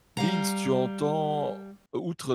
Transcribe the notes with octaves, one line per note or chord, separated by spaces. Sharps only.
G3 F5 A#5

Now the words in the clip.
Bills, tu entends, outre